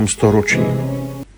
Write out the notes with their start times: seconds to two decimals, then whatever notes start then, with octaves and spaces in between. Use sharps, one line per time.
0.19 G#4
0.50 C3 E3 G#3 G#4
0.82 C#4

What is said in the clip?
storočí.